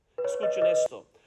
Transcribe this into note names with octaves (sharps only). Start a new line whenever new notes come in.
B4
C#5
B4 D#5
B4 D#5